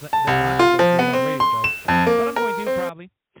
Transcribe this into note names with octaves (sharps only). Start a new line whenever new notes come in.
A5
C2
F4
F3
B3
C4
C6
E7
F2
A#3
A#4
C4